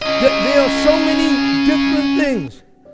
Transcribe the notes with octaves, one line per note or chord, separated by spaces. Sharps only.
C#4 D#5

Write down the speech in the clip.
There are so many different things.